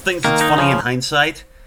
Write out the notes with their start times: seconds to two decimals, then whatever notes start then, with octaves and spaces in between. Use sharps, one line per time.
0.25 D#3 A#3
0.41 D#4
0.58 C#3 F3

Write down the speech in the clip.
things that's funny in hindsight.